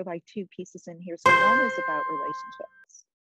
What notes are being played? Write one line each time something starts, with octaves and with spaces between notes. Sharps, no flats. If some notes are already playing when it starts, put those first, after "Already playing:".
C5 C6 G6